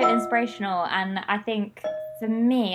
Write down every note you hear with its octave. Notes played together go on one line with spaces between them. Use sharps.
F4 D#5 E5 F#5 B5 E6
D#5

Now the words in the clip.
inspirational, and I think for me,